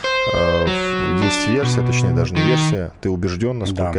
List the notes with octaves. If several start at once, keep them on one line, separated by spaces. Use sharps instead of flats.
C5
F#3
D4
B2
D#3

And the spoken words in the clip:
э, есть версия, точнее даже не версия, ты убежден, насколько да.